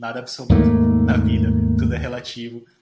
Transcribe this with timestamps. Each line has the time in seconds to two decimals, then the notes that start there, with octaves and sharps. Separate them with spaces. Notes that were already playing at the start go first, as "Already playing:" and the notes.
0.49 D#2 G#2 A3 A#3